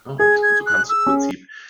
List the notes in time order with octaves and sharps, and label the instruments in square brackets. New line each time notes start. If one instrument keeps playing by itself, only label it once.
[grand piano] G#4 [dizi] G#6
[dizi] G#6
F#6
E6
[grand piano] C#4